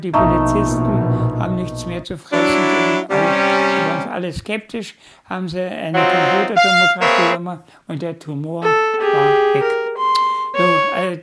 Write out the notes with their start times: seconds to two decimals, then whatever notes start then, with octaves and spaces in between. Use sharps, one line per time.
0.14 A#1 B2 A3 D#4
2.32 F#3 D4 E4
3.11 C3 G3 C#4
5.95 F#3 C4 D#4 F4
6.56 F5
7.01 A#3 C4 G#4 B4 C#5 E5
8.63 A4
8.99 G4 G#4
9.63 A#4
9.98 C6
10.55 C#5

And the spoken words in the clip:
die Polizisten haben nichts mehr zu fressen, die sind alle. Dann waren alle skeptisch, haben sie eine Computertomographie gemacht und der Tumor war weg. So, also